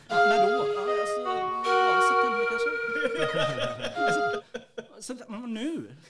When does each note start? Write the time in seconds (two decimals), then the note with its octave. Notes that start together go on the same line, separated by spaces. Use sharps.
0.10 G#4 F5
0.87 D#5
1.25 F#4
1.64 F#4 A#4
3.19 D#5
3.94 G#4 F5